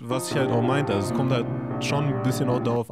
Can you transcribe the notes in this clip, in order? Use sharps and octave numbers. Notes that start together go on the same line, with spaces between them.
F3 D#4
A#1
G4
A#1
F4
F3
F3 D#4
A#2
C2
C2
A#1
A#1
G3
A#1
A1 F4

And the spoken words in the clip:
was ich halt auch meinte. Also es Mhm. kommt halt schon ein bisschen auch darauf